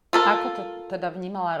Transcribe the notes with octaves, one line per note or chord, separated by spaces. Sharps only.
F4 A4 A#4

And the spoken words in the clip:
ako to teda vnímala